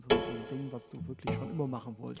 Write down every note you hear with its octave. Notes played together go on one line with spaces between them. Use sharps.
E4 F4 A4 C#5
A2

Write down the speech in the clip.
So, so ein Ding, was du wirklich schon immer machen wolltest.